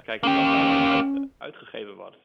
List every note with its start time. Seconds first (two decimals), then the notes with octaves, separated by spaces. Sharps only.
0.23 A#3 C#4 G4